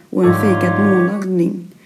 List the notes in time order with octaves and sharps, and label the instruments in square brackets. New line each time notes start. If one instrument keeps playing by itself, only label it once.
[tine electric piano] G#2 G3 A4 [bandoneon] D3 D#3 [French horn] F4 [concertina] G4 C#5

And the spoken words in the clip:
och en fejkad månlandning.